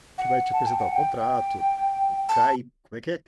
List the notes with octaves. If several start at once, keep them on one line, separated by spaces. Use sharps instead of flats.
F#5
A5
G5
F#5
G5
A5